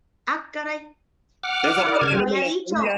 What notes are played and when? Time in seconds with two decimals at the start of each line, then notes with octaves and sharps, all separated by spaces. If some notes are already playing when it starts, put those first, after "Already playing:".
1.43 F#5 D6 F6
1.86 A#4 D5
2.01 C#3 F6 G#6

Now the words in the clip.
ah, caray, Esa eso no me lo había la dicho.